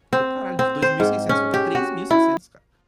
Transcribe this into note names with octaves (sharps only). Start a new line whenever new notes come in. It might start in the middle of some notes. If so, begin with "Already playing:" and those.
C4
C4
C5
G#2
C#4
G4
F#4
E4